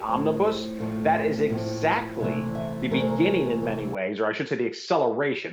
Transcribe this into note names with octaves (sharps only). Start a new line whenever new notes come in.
A2 F3 A3 C4
A2 F3 A3 C4
A2 F3 A3 C4
C3 E3 A3 C4 E5
E5
C3 E3 A3 C4 A#4
C5
A#4
C3 E3 A3 C4